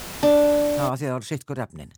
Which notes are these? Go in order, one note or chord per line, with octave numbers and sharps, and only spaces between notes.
D4